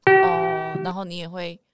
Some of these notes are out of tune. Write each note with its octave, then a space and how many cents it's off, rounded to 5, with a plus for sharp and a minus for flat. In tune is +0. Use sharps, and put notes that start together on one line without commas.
G4 -40